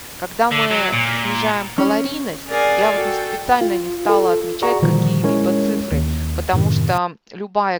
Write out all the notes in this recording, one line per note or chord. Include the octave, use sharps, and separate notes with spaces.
D3
F#3
A#2
C#4
G#4 A#4 D5 F5 F#5 G#5
F#4 A4 G5
F4
F4 A4
F#4 G#4 D5 F#5 A#5 C#6
A#2 D3 D#3 F3 G3
G#3 C#4 E4 A#4 C#5
D#2
F#2 A2 C3 D#3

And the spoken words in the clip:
Когда мы снижаем калорийность, я вот специально не стала отмечать какие-либо цифры, потому что любая,